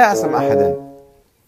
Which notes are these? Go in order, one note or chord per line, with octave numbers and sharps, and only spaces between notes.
A2
D#3
C#3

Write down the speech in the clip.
يعصم أحدا.